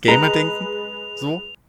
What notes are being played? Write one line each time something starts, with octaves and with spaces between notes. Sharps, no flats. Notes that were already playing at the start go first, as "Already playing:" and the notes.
G#3 B4 A#5 F7